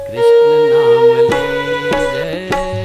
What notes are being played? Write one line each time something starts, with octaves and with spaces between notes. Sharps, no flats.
A#4
B4